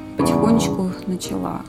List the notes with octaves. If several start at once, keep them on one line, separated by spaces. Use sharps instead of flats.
E2 G2 C#3